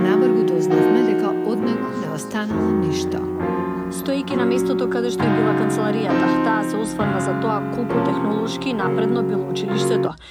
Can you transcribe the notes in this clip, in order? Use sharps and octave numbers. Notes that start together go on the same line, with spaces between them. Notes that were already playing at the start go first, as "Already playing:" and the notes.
Already playing: D#3 F#3 A#3
F3 A#3 D#4 F#4
A#2 G#3 C4
F2 D#3 F#3
F#2 F3 A#3 F4
A#2 F#3 C#4
F#2 C#3 G#3 D#4 F#4
F3 C4 D#4
F#2 C#3 G#3
C3 F3 A#3 C#4
C#3 F#3 A#3
C#3 F#3 A#3 F4